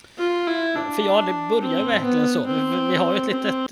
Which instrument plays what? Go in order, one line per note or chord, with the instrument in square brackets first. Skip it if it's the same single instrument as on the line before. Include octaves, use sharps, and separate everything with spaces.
[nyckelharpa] F4
E4
D4
C4
B3
C4
C4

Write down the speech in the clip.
Eh, För ja, det börjar ju verkligen så. Vi, vi- har ju ett litet...